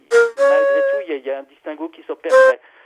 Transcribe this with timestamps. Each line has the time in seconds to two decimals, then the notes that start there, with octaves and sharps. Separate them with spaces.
0.12 A#4
0.38 C#5
2.30 C5